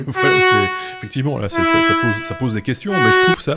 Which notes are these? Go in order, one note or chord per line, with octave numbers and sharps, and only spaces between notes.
F#4
E4
F#4